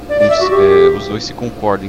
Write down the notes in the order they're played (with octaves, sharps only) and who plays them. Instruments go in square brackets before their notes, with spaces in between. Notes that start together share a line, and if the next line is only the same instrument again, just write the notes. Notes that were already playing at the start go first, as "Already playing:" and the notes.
[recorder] D5
D5
E5
F#4
G4